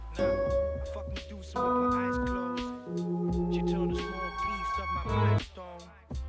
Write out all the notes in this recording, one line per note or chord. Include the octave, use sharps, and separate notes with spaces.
C#5
B3
F3 G#4
G5 C#6
G#2 G#3 A3 E4 A#4